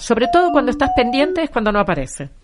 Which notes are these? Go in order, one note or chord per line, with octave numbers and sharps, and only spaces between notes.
F5
D4
F#5
F#4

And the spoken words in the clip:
Sobre todo cuando estás pendiente es cuando no aparece.